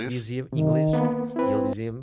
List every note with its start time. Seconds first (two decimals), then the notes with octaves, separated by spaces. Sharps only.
0.53 C3 D#3
0.93 A#3 B3
1.36 C4 E4 B4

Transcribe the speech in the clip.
ele dizia inglês, e ele dizia-me: